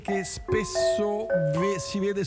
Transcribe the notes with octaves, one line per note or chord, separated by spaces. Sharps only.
F5
F#4
E5
C#5
C6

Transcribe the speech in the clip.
che spesso ve- si vede